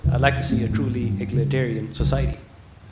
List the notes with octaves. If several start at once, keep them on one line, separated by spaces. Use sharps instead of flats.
D#2 C3 E3
A2 A3 C4
G#2
G2
C#3
B1 C#3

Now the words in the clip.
I'd like to see a truly egalitarian society.